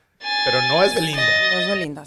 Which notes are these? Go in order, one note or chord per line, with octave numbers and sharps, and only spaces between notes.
G#5 A6
D#5 A6